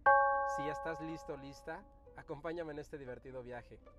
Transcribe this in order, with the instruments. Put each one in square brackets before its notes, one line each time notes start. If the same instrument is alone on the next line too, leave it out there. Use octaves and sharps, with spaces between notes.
[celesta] C#5 G#5 C#6 G6